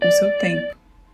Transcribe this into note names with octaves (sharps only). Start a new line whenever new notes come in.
D5